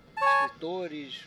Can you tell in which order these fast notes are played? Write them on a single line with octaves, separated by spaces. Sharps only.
A5 C#5 G#5